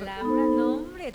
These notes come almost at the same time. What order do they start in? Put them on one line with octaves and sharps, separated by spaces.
A4 B3 D#4 C5